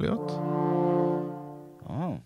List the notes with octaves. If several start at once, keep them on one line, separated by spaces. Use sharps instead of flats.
D3 F3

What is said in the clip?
להיות? או,